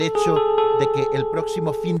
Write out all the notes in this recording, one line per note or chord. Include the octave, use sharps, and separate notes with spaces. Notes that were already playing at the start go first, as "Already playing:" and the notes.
Already playing: A4
G#4
A4
A4